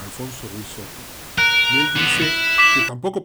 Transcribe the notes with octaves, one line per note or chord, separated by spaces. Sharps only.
A#4 F#6
D3 B3
E4
D6 B6 E7